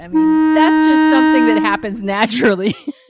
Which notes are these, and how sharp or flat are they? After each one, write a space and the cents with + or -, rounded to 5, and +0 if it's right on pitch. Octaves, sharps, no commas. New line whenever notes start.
D#4 +5